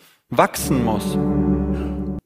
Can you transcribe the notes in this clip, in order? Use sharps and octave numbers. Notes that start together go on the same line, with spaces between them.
C#2 D3 F#3 G3